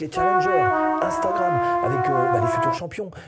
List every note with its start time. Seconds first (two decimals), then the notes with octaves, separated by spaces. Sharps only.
0.15 F#4
0.43 F#4
0.71 D#4
0.99 E4
1.27 F4
1.83 F#4
2.11 F4
2.40 E4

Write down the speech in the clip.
les challengers, Instagram, avec euh, bah, les futurs champions,